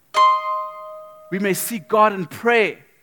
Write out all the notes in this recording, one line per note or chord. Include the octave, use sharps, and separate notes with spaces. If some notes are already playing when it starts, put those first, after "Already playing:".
D#5 C6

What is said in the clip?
We may seek God and pray.